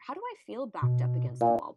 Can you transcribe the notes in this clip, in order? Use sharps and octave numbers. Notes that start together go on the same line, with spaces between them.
B2
A#2